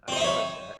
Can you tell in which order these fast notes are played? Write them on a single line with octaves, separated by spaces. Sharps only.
C4 C5 D#4 E5 C#5